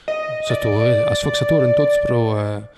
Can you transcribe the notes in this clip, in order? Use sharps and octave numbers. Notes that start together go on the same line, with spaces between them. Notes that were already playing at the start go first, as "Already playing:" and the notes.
D#5
D5